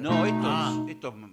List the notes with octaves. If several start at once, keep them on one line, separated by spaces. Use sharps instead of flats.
B2 A3 D#4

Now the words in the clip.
No, estos, Ah. estos